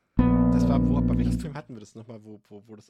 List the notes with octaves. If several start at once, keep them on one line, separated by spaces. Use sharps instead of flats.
A#1 B3